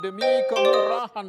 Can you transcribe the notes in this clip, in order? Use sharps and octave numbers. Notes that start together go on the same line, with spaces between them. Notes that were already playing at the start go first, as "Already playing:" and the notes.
Already playing: D#6
C5 D#5 G5
G4 C5 G5 C6
D5 D6
D#5 D#6